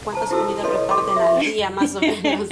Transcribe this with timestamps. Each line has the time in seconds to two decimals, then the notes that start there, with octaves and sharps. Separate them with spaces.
0.13 C5 A5 A#5
0.31 E4 F#4 A4 A5 E6
0.63 E4 A4 B4 C#5 D#5 C6
0.90 G4 A4 C6 D6
1.16 G4 E5